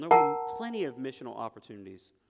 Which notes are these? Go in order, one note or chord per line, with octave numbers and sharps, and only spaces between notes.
A#4 F#5 A5 A#5